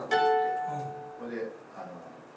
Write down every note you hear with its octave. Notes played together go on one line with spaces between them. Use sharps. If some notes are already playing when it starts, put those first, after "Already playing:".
A4 F#5 A5